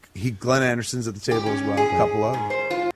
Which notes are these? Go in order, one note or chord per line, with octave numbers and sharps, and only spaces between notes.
G4
C#4
G#4
G#2
C5
F4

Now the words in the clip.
He Glenn Anderson's at the table as well, a couple others.